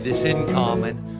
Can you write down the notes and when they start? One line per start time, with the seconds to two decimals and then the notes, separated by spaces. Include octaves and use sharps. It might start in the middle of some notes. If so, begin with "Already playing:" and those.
Already playing: A4 B4 C#5
0.11 F#4 B4 D#5
0.30 D#3
0.48 F#3
0.66 F#3 A4 C#5